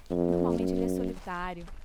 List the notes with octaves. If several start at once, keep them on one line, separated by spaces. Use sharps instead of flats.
F2
F#2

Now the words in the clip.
Normalmente ele é solitário.